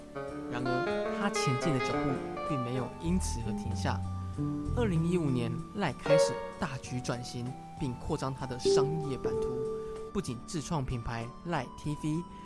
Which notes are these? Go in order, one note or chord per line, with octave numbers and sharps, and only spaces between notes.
C#3
D3
F4
G#3
A3
G#4
C3
G#4
D3
F3
D5
G#3
D#1
G#3
F#2
D3
E1
E3
A#4 C#5
G4
A4